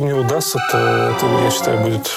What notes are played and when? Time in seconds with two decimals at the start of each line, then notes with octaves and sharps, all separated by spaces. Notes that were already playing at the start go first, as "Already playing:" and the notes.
0.13 G4
0.56 F#5 G5 D#6 E6 F#6
1.08 F#2 F3 F#3 G4 B5 D6
1.60 F3 F#3 F5
1.90 C#4